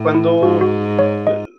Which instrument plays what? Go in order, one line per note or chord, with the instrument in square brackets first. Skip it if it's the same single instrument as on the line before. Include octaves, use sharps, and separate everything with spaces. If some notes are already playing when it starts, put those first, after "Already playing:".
Already playing: [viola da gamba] A2
[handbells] E4
[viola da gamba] G#2 [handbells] F#4
[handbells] F#4
C#5
D#5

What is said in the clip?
Cuando eh,